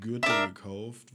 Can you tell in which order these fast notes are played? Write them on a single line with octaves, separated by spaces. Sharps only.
E5 D4 A#4